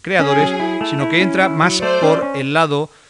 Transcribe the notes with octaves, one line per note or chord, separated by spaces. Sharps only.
C#4 G#4
F#3
E4
A3
E4
C#4
E4
F#3
A3 C5 D5
C#4
C#4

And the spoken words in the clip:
creadores, sino que entra más por el lado